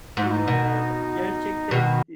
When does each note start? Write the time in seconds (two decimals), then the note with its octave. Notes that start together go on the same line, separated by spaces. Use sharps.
0.17 G#2
0.24 F#4
0.32 D#4
0.48 B2
1.71 B2 D#3